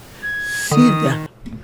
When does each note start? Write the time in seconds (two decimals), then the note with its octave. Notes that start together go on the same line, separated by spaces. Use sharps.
0.23 G#6
0.71 D3 D#3 D#6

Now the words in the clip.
Filha,